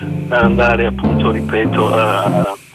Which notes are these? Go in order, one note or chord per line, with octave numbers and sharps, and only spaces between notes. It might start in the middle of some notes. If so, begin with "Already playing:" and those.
Already playing: G2 D3 F3
C2 B2 G3
E2 D3 A3 C4
A2 F3 C4
C3 F3 C4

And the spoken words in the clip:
andare appunto, ripeto, a